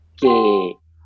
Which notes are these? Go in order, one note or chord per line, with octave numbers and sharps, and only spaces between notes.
G4 F#5 G5 C6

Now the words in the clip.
que,